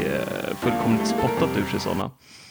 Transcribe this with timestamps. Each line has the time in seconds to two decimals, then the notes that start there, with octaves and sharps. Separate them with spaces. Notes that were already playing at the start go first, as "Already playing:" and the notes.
Already playing: G2 E3 G3 G4
0.62 E2 D3 F3 F4
0.71 A#3
0.81 A3
0.90 G3
1.00 A3
1.09 A#3
1.18 A4
1.27 A#4
1.37 F2 C3 G3